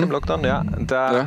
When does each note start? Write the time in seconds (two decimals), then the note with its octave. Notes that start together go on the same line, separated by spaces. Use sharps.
0.20 D#1 F2
0.41 G2 D3 F#3 G#3
0.58 D#3 E3 G#3
0.71 E1 E2 B2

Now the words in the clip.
dem Lockdown? Ja, da ja.